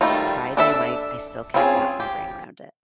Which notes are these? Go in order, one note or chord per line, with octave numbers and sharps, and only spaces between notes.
D#3 G3 A3 D#4 F4
D4 A4 E5
C4 C#4 F4 G#4
G4